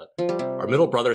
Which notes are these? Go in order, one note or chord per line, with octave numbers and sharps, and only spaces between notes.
F3
G3
C3